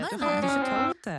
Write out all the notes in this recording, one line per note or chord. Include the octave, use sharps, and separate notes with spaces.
D4 D#6
C#4
F6
C4
E6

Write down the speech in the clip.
Nei, du nei. hadde ikke tørt det.